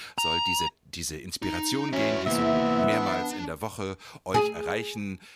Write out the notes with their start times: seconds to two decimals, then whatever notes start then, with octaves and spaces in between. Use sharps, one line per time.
0.18 A#5
1.42 D#4
1.93 E3 C#4 F#4 E5
2.26 C3 E3 A#3 B3 C5 E5
2.92 D4
4.34 G#4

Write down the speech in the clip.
soll diese diese Inspiration gehen, die so mehrmals in der Woche euch erreichen